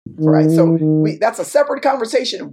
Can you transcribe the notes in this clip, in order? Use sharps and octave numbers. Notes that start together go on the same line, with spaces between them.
D#3
E3
D#3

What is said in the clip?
right? So we that's a separate conversation.